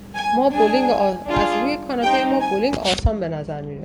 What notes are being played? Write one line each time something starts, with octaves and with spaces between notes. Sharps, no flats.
G#5
D4 G#4 G#5
D4 F4 G#4
C4 D#4 G4 G5
G#5